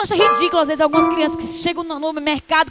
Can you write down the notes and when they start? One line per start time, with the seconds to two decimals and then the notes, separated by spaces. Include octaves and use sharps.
0.19 A#4 D5 G#5 C6 E6
0.93 E4 F4 D6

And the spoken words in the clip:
acha ridículo, às vezes, algumas crianças que chegam no, mercado,